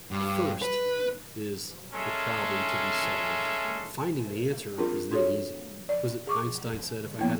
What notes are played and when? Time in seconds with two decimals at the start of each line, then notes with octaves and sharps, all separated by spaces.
0.11 G2
0.62 B4
1.93 G#3 C#4 A4 A#4 E5 C6
4.78 C4 D4 F4 G#4 A#4
5.11 D4 F#4 G#4 A4 C#5
5.89 D5
6.27 G#4 C#6 D6
7.18 F3 A#3 B3 D4 E4